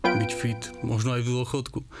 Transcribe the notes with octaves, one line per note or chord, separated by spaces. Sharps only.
F#2 B3 F4 B4 G5 D7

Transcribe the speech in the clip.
Byť fit, možno aj v dôchodku,